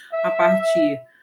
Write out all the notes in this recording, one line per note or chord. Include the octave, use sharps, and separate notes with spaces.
E5